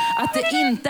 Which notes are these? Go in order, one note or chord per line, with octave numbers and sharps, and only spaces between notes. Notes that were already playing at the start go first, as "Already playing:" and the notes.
Already playing: A#5
D#5
E5
F#5